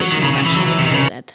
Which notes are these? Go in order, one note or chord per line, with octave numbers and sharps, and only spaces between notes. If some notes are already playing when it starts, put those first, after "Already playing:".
F#3
D#3
C#3
C#3
E3
F#3
E3
C3
D#3
C#3